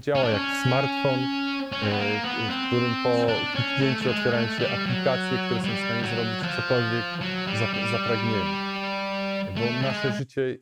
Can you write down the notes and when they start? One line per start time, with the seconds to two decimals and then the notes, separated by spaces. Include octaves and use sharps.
0.15 C#4
0.24 D4
0.33 C#4
1.72 C#4
1.83 C4
1.91 B3
1.99 A#3
2.24 B3
2.50 C4
3.28 D4
3.55 C#4
3.81 A3
4.02 A3
4.08 G#3
4.33 A3
4.59 G3
4.86 F#3
5.64 G3
6.03 F#3
6.43 F3
7.21 F#3
7.47 G3
7.73 G3
9.56 A3
9.82 G#3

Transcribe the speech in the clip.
działa jak smartfon, w którym po kliknięciu otwierają się aplikacje, które są w stanie zrobić cokolwiek zapragniemy. Bo nasze życie